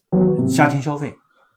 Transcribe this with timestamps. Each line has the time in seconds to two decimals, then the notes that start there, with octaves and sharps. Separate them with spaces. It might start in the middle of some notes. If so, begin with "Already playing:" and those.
0.12 F#3 B3
0.38 C3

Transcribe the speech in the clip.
家庭消费。